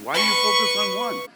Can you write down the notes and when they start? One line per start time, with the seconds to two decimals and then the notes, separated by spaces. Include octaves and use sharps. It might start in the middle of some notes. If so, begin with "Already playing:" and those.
0.14 B4 C#6